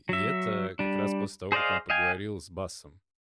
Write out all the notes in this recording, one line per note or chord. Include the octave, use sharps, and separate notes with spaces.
F#3 E5
G3 D4
G#4 C5 D5 D#5 F5
D#5 F5 G5 G#5